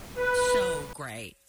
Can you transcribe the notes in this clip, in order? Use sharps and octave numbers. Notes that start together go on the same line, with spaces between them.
B4